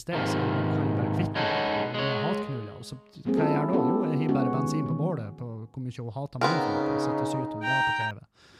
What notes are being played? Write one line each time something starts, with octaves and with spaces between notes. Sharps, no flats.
G#2 C3 D#3 F3
G#3 C#4 D#4 F#4 G#4 A4
G#3 C#5
F#3 G#3 A#3 C4 G#4
C#4 E4 F4 A4
B3 C#4 F4 G4 A4
G#3 B3 C#4 F#4
D#3
E3
C#3 B3 C4 D#4 A#4
G5 A#5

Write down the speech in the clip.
sted, så jeg kan jo bare kvitte med meg om jeg hatknuller. Og så, hva jeg gjør da? Jo, jeg hiver bare bensin på bålet på hvor mye hun hater mannfolk, og sitter og syter om det på TV.